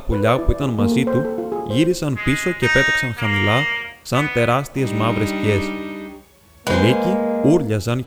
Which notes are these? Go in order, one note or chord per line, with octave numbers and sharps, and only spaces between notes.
B4
D5
E4
D5
G#4
A#3
A4
C5
A4
F4
G#4
C5
G#3
D#4
A#3
B3
G3 D4 D#4
G#3 A#3 B4 C5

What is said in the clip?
πουλιά που ήταν μαζί του γύρισαν πίσω και πέταξαν χαμηλά σαν τεράστιες μαύρες σκιές. Οι λύκοι ούρλιαζαν